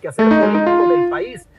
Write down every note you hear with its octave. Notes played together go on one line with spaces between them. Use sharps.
A3
D#4
G#3
D#4
F4